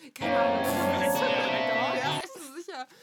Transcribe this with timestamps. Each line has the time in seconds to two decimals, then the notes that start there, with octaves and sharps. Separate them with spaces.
0.21 F#2 E3 A#3 C4 C#5
0.68 D4
1.16 B3 F#4 A#4 C5
1.46 E5
2.04 D3 F#4 A4 F#5 G5